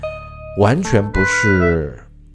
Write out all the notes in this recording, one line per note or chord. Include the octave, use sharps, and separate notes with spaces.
D#5
A3
B4 C6
F6
E5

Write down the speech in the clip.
完全不是，